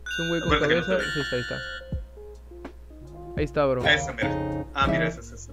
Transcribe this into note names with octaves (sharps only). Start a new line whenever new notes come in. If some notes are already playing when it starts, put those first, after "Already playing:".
F#6 G6 F7
F6 A6 A#6 F#7
D#2 C#3 F#4 A4 F5 G5
F2 C#3 D#4 F5
C#3 E3 D#4 E5